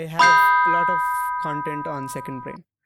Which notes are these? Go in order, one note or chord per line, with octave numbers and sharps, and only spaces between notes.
B5 D#6 G6 C7